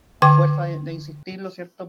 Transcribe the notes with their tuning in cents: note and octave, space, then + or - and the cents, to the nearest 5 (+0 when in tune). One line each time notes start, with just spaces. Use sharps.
D3 +0 G5 +0 D6 +0